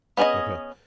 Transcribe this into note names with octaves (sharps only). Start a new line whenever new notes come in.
B3 C#4 G#4 A4 D#5